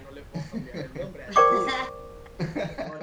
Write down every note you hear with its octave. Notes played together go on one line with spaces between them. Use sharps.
A#4 C5 D5 G5 C#6 D6